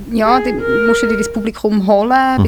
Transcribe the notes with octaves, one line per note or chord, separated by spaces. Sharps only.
G#4
A#4